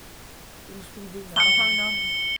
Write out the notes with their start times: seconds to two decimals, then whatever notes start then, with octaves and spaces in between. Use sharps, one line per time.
1.36 C#7 G7